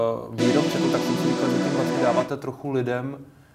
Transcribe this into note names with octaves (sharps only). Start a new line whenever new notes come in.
E3 F#3 B3 D4 E4 B4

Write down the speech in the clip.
uh, výrok četl, tak jsem si říkal, že tím vlastně dáváte trochu lidem